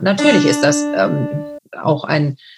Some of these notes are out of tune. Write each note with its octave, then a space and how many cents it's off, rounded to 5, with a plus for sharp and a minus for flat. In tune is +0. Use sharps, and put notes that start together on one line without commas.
D4 +0